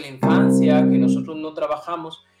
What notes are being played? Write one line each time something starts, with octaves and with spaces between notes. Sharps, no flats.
C2